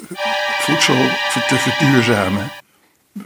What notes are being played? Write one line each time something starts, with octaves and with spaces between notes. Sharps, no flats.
D5 G5 G#5 A#5 B5